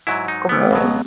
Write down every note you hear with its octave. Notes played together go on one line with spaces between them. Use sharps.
G#2 F#3 E4
D#4
B3
C#2 B2 F#3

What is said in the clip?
como